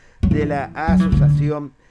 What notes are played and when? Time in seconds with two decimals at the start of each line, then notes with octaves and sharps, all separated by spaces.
0.23 F#3
0.31 E3
0.88 F#3
1.00 E3
1.12 C#3
1.17 D3